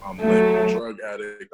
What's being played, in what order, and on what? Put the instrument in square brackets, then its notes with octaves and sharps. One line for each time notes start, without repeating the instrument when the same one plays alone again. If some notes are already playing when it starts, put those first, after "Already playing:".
[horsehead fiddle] F#3 A3